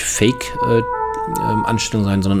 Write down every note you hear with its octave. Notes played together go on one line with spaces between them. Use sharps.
B4
B4
A4
A#4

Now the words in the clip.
Fake äh, Anstellung sein, sondern